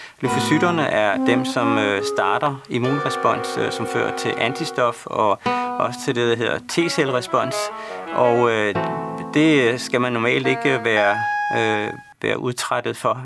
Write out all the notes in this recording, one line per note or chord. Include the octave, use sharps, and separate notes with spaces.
A2 B3 F#4 A#4 B4 A#6
C4
C#4
G#4
B3 C4 F#4 A#4 D5
B3
C#4
F#3
E4
G#3
A3
F#2
E3
C#4
E3 A3 C4 F#4
A#3
G#5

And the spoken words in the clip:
Lymfocytterne er dem, som øh, starter immunrespons, øh, som fører til antistof og også til det, der hedder T-cellrespons. Og det skal man normalt ikke være, være udtrættet for.